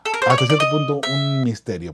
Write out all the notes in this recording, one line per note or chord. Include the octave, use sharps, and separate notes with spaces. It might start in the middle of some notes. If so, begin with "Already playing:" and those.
A4
A#4
C5
C#5
D5
D5
D#5
E5